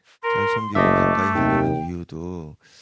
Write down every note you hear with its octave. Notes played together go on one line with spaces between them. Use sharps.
A#4 C6
F#1 A3 D#5 E5 D6
D#2 C3 D#3 G5